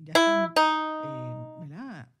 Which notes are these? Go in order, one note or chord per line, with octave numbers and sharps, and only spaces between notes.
E4
D#4